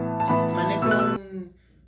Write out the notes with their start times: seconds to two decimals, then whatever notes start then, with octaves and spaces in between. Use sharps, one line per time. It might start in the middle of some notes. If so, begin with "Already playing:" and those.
Already playing: A2 E3 B3 A5
0.20 A5
0.28 A2 E3 B3 B5
0.82 B2 A3 E6
0.91 F#6
0.99 E6